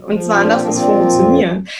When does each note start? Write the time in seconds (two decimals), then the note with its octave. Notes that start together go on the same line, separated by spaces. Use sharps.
0.12 F3
0.32 A#2 C4 F4
0.41 D4 G4
0.52 F3 C4
0.62 A#3 D4
0.72 A#2 C4 F4
0.93 F3
1.13 F2